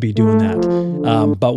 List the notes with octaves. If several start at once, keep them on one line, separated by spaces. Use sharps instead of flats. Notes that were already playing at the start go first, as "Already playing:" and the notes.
A3
F3
D3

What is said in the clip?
be doing that. Um, but